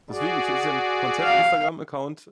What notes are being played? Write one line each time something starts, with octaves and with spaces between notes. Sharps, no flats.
F#4 G#4 D5
F5